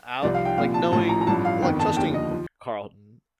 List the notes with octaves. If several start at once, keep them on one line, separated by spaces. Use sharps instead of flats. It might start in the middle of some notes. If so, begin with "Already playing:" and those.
C2 C3 F3 D5
F5
G5
C2 A#2 F3 F5
A5
A1 A2 F3 A5
A#5
A#5
A1 G2 F3 A5
F5
G1 F2 D#3 G5
A5
D#2 D3 F3 G5
D#5
F3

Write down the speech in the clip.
out, like knowing, like trusting Carlton,